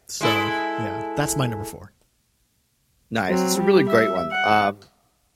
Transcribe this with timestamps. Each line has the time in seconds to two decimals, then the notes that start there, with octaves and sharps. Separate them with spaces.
0.21 G#3 E4 A4
3.29 F#3 C4
3.58 G3 G4
3.89 E5
4.31 F#5